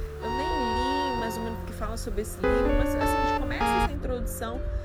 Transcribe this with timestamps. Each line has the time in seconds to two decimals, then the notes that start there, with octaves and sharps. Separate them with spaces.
0.20 F#4 A#5
2.43 C4 G#4 B4
2.65 D4 C#5
3.01 A4
3.60 A#3 G#4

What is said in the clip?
eu nem li mais ou menos o que fala sobre esse livro, mas assim, a gente começa essa introdução